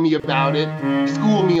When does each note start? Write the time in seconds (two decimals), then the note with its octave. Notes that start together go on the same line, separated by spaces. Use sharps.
0.23 D#3
0.82 C#3
1.11 D#3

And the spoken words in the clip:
me about it, school me